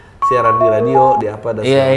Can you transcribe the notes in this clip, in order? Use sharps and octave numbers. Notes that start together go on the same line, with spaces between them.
C#6
C#6
E5
A#4
G#5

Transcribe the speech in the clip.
siaran di radio di apa dan segala iya macam.